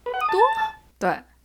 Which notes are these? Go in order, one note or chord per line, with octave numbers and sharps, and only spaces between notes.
B4
F#5
D#6
A5